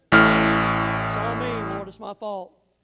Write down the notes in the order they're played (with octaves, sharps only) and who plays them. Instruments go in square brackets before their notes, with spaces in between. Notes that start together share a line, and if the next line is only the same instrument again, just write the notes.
[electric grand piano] A1 A2 F6